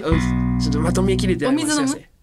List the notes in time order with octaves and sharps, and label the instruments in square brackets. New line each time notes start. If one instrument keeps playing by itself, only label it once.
[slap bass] B1 B2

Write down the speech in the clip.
うんちちょっとまとめきれてお水飲む？